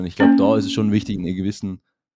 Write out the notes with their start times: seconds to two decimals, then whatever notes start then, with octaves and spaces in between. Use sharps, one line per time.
0.20 A#3 C#4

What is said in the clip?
Und ich glaube, da ist es schon wichtig, einen gewissen